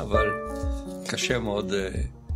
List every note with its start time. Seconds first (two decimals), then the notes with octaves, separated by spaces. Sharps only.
0.14 A3 D5
0.50 C#4
0.86 F#3
1.21 F#4
1.57 F#3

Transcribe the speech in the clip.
אבל קשה מאוד uh,